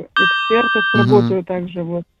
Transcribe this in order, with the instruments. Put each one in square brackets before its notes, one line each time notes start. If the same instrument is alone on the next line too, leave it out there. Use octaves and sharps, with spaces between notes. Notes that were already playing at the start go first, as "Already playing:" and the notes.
[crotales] D6 G6 G7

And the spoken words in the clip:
экспертов, угу. работаю также вот